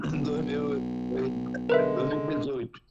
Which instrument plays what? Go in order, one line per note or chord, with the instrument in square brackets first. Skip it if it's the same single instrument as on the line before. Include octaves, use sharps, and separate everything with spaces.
[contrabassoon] B1
[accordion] D3 G#3 [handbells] A#4 B4 E5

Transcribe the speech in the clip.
2018.